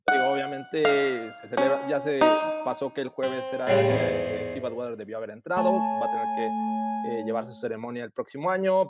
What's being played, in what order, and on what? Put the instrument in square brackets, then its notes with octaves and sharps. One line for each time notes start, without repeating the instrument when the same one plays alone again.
[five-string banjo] F#5
F5
C#4
D#4
[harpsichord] C4
A2 C#3 G3 G#3
E2 G#2 E3
[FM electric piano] A3 C#5 A5 [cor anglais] G#5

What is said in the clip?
Digo, obviamente se celebra, ya se pasó que el jueves era día en que Steve Adwater debió haber entrado, va a tener que eh, llevarse su ceremonia el próximo año.